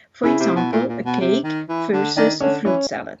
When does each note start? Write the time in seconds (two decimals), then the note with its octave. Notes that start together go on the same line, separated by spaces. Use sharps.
0.24 C#3 E4
0.40 C3
0.56 B2
0.72 A#2
0.89 A#2
1.05 B2
1.20 C3
1.44 D#3
1.69 E3
1.93 D3
2.17 D#3 D4
2.40 D3 C#4
2.65 E3 C#4